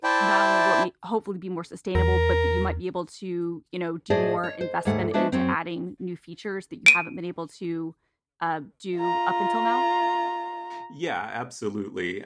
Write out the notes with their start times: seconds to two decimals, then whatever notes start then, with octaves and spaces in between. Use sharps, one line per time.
0.04 E4 C5 D5 E5 G5 A5
1.95 E2 A#4
4.10 A2 G#4 C5 D5 D#5 A5
4.44 C#5
4.61 C5
4.85 D#2 G#2 G#3 A3 F#5
5.14 G#3 B3 D4 F#4 C5 E5
5.32 F#2 B2 F#3 C4
6.86 D7 D#7
8.97 F4 A#5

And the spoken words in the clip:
not only will it hopefully be more sustainable but that you might be able to you know do more investment into adding new features that you haven't been able to uh, do up until now Yeah, absolutely.